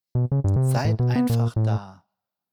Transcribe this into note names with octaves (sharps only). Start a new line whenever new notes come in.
B2
C#3
G2
C3
A2
B2
B3
A#2
A2